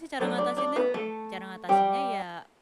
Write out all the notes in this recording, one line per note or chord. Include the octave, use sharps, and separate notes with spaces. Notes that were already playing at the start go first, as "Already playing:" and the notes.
F#3 A3 D4 C5
D4 D5
D4 D5
B3 B4
A3 A4
G3 G4